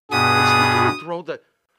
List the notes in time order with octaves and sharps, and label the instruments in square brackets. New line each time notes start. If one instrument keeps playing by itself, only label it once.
[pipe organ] G2 B2 B3 [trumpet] G#4 [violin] D#6